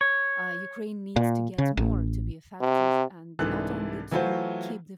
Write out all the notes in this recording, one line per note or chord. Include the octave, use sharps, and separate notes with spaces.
C#5
A#2
C#3
A1
C3
C2 G#2 E3 D4 A4 F#6
E3 F#3 A3 F4 F#4 C5